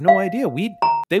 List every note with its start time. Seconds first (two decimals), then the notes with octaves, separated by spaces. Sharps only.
0.08 F5
0.82 A#5